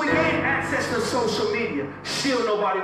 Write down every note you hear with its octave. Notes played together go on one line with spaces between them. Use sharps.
G1 F2 E4 B4 A#6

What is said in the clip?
we gave access to social media. Still nobody